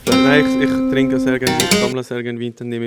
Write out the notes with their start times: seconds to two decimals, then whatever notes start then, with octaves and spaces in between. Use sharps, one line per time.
0.07 A#3
0.12 C4
1.47 D#3
1.60 F3
1.71 G#3